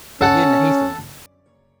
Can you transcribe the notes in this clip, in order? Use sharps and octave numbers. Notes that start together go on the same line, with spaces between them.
C#4 A4 F#5